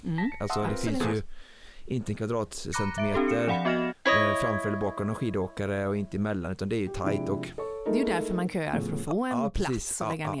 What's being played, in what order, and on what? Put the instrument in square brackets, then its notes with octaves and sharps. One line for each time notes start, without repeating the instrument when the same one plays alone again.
[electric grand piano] A5 A#6 B6
C#7
E5 F#5 A5 C6 D#6 E6
C4 F4 A#4 B4
C#4
E2 A#2 E3 G#4 A4 C5
[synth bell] A#5 B5 D6 F#6 A#6 C#7
E5 D7
C4 D4 G4 A4
C#7 E7
F3 D5 F5 F#5 B5 C#7
B3 F#4 D#5 F6 A#6 E7
[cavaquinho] E4 C#5 D#5
[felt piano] G4
C3 F3 G#3 D4 E4 D7
A4 C#5 C#6
G#3 A3 D#4 E4 A4 A#4
A2 C#3 F3 B3